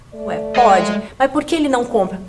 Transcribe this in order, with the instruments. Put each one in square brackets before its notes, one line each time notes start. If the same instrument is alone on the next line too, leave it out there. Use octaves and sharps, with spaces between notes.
[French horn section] A3 D5
[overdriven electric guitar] G#3 D#5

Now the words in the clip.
Ué, pode. Mas por que ele não compra?